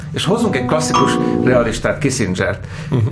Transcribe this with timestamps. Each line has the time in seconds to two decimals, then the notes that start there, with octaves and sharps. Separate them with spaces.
0.22 B3
0.94 A#1 B5 C#6 D6